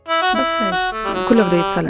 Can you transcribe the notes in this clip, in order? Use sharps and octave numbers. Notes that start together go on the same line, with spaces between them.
E4
F#4
E4
F#4
A3
G3
F#3
G3
G3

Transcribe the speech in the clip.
بس هيك يعني. كله بده يتسلى.